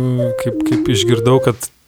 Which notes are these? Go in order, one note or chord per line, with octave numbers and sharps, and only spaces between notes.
D5
C5
D#4
F4
G4
F4
A#4
C5